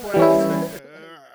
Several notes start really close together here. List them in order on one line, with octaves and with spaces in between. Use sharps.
G3 E3 C#4 E4